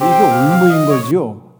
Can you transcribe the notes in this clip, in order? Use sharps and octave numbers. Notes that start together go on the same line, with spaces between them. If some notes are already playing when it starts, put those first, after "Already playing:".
Already playing: C4 G4
G5
F5
F5
D#5
C#5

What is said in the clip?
이게 올무인 거죠.